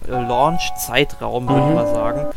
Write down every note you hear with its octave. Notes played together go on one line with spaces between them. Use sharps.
C#5 F#5 G#5
B3 C4 D4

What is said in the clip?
äh, Launch-Zeitraum, würde mhm. ich mal sagen.